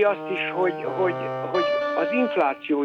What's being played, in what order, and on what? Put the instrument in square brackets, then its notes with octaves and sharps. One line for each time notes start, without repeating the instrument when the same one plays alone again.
[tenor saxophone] D#3
C3
D5
D4